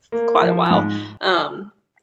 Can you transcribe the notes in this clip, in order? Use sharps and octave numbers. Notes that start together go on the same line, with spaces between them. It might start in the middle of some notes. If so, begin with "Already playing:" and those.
A#3
F3
G#2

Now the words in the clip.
quite a while. Um,